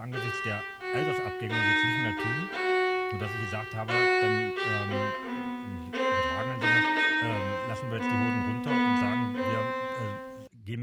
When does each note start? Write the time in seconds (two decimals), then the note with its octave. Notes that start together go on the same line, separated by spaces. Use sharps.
0.13 G4
0.81 F#4
1.50 D#4
2.17 G4
2.52 F#4
3.20 G4
3.88 F#4
4.57 G4
4.91 C4
5.25 B3
5.93 C4
6.61 D#4
6.96 D#4
7.30 C4
7.98 B3
8.67 B3
9.35 C4